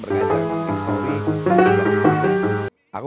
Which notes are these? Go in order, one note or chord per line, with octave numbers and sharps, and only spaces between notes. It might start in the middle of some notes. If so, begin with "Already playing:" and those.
G2 G4
A4
E3 G#4
E3
G2
G2
G#2
D#3
F#3 F4
F#4
G#2 G4
G#2 G4
D#3 F#4
F#3 G4
G#2